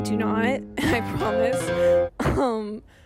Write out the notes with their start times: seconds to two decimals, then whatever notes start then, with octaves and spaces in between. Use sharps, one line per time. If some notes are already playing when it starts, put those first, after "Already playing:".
Already playing: G#2 G#3
0.87 G2 G3
1.20 F2 F3
1.53 F3
1.60 E3
1.67 F2 F3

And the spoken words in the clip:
do not, I promise. Um,